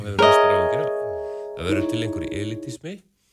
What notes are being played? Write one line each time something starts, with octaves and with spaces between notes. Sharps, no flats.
G#4 A#4 C#5 D#5 E5
D#4 E4 C#5